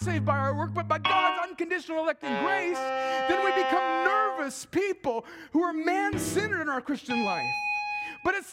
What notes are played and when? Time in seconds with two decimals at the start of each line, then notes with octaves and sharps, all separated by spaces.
0.01 G#2
1.05 D#4 F#4 C#6
2.23 C#3
2.73 C4
5.62 D#4
6.13 G2 A#2 E3
7.10 G#5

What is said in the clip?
saved by our work, but by God's unconditional electing grace, then we become nervous people who are man centered in our Christian life. But it's